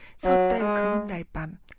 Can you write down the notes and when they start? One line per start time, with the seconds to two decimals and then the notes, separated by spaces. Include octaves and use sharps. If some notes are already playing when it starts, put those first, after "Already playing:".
0.25 F#3
0.61 G#3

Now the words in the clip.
섣달 금음날 밤